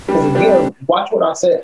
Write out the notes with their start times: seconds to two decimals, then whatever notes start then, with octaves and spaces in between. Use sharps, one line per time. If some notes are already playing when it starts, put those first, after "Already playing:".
0.08 G3 B3 D4
0.23 D4
0.35 A3 C4 D4 G4